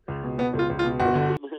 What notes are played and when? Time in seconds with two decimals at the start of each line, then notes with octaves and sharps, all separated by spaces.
0.08 C#2
0.23 B2
0.38 B2 B3
0.53 C#2
0.59 F4
0.70 C#2
0.79 F4
0.84 B2
1.00 G1 F#4
1.15 D3